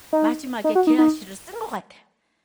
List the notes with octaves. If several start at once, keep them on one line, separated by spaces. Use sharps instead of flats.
D#4
D#4
F#4
D#4
D#4